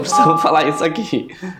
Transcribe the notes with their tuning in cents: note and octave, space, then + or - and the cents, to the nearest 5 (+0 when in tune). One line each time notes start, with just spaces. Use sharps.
G#5 +0 D6 +0